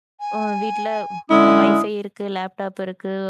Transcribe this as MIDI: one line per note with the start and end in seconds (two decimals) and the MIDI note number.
0.20 1.19 80
1.30 1.78 50
1.30 1.78 56
1.30 1.78 61
1.30 1.81 64
1.30 1.82 87